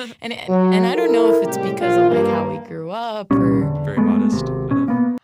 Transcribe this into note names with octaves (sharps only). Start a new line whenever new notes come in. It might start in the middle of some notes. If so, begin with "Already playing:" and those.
F#3
E4 A4 A#4
A2 C3 G3 G#3 G4
A#1 F4
G2 A#3
C2 A#2 G3 C#4
E2 D3
G#3 A3 B3
G#1 C3
B2 C#4
A#3 B3